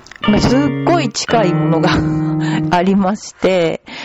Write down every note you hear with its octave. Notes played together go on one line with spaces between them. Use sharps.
C#3 A#4 D5
D#3 F3 A4 D5 F#6